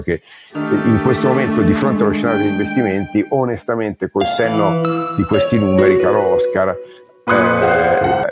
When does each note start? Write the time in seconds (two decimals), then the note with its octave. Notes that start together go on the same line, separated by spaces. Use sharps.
0.55 D#3 A3 D4 G4 A4 F6
1.83 G#3
2.28 G5
4.21 F5
4.44 E3
4.85 E6
5.34 C#5
5.79 F#4
6.00 B4
7.27 A#2 B4 C6 D#6 F#6 C#7
7.61 G#4 C5 F5 F#5
8.01 C#2 F#5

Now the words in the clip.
che in questo momento di fronte allo scenario degli investimenti, onestamente col senno di questi numeri, caro Oscar, eh,